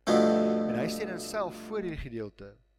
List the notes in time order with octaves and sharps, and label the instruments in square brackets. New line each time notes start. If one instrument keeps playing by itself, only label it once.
[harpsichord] D2 G2 B2 F3 A3 C4